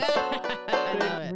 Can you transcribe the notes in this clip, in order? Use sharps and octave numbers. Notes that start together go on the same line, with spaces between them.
E5
D5
F#3 B3 D4 A4 C5
B4 D5
F#3 B3 D4 A4 C5
G4 B4